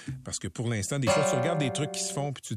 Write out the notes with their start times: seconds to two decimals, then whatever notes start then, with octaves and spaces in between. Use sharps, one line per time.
1.07 F#3 G3 F4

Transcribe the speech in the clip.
Parce que pour l'instant, des fois, tu regardes des trucs qui se font puis tu